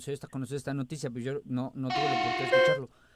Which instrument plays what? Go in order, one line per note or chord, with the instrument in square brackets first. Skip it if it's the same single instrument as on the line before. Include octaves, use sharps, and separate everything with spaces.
[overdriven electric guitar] F4 F#4
[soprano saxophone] C5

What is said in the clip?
se dio esta, conoció esta noticia, pues yo no, no tuve la oportunidad de escucharlo.